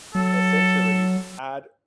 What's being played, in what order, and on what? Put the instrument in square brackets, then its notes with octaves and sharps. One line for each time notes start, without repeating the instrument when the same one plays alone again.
[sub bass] F#3 [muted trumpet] A4